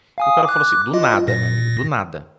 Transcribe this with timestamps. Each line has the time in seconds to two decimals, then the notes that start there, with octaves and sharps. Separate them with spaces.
0.18 F5 G#5 D#6
0.45 D6 F#6
0.94 F4 D#5
1.28 A#2 A#6